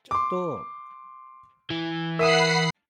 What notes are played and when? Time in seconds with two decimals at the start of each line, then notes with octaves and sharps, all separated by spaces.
0.11 C6 D6
1.71 E3
2.19 A#4 E5 F#5 B5 D#6 C7 D#7 E7